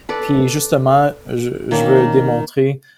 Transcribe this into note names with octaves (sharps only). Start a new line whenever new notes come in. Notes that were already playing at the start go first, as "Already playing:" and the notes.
A4 B4 D5
D#3 A#3 C#4 D4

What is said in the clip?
Puis justement, je, veux démontrer